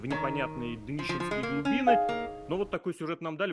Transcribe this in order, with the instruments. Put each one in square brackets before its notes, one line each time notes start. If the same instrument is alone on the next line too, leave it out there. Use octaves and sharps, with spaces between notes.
[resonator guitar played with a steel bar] D#3 [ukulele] D#4 C#5 A#5
[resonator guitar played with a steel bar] F3
F3
F3
G#3
A#3
C#4
[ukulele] D#4 G#4 C#5 F5
[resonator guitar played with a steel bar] A#3